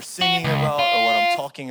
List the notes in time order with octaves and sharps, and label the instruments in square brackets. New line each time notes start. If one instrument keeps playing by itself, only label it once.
[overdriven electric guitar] F#4
C#2
F4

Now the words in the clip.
singing about or what I'm talking